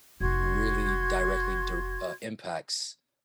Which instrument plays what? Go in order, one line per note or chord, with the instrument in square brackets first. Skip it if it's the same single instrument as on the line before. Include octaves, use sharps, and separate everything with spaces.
[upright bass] F1 D#4 [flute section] F#4 C6 G#6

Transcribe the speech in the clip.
really directly uh, impacts